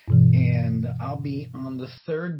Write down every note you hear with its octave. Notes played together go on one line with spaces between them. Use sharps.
G2 B2 E3